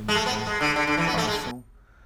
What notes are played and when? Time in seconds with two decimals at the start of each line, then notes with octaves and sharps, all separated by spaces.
0.08 G#3
0.15 A3
0.26 B3
0.47 G#3
0.61 D3
0.76 D3
0.87 D3
0.97 E3
1.07 B3
1.18 A3
1.27 G#3